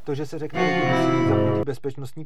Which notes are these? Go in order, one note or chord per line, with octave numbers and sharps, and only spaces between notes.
F3 F4 F#4
C3 E4
G#2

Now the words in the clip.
To, že se řekne, lidi musí mít zapnutý bezpečnostní